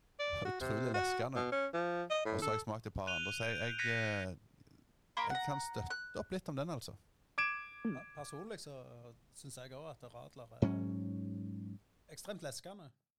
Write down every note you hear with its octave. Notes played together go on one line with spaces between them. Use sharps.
D5
F#4
C3
F#4
B2
C#4
F3
D#5
A2
A4
F#6 D#7 F7 G7
G6 D7
F#6 G#6 A#6 B6 C#7 D#7
A#3 A#4 B5 C6
F#5 A#5
F#6
D6 G#6 D7 E7
G#2 F#3 C#4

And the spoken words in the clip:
var utrolig leskende. Og så har jeg smakt et par andre. Så jeg, jeg eh, jeg kan støtte opp litt om den, altså. Personlig så syns jeg òg at Radler er ekstremt leskende.